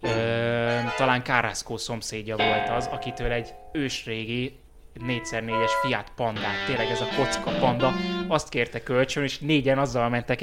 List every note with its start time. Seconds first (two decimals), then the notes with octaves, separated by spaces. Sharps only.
0.02 A#1 A2 F4 A5 F6 C#7
0.14 G2
0.64 D#5 E5 G#5 F#6 C#7
0.83 A4 B4 D#5 F5 A5
2.39 G#4 C5 F5 F#5
4.95 E4
5.49 C#5 E5 B5 F6
6.36 G2 G3
6.77 G4 E5 A5
7.11 G3 A#3 E4
7.47 B1 E2 D3 D5
7.80 F#3 G#3 F4